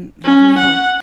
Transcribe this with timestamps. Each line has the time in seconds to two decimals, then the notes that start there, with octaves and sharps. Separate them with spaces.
0.24 C#4
0.58 F#5